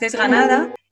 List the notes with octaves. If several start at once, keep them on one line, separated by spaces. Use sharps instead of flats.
A#4
C4
B3
G#4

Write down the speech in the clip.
desganada